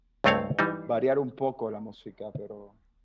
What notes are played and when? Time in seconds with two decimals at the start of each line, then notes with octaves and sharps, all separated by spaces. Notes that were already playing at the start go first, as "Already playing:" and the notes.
0.24 C#2 G2 A3 C4 C#5 F5
0.59 E3 G3 D#4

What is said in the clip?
como variar un poco la música, pero